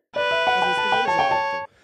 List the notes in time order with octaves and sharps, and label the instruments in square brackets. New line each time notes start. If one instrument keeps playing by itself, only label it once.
[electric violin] B4 [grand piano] D5
[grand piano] E5
F#5
G5
A5
G5
[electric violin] C#5 [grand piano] A5
[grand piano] G5
A5